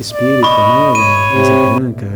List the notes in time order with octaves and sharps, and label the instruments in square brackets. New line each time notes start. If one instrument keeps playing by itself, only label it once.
[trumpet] D5
[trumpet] D#5 [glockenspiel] B5 C#6
[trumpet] C#5 [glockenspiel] D#7
[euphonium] C3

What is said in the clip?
espírita né? É, mesa branca